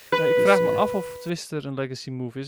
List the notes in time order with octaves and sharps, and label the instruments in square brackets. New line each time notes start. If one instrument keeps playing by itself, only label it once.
[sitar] B4